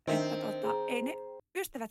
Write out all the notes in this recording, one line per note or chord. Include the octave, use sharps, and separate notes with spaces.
D#3 C4 D4 A#4 D#5 E5
G#4 A#5